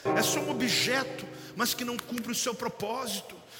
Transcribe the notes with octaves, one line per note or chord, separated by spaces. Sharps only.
C3 D#3 F#3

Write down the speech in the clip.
É só um objeto, mas que não cumpre o seu propósito.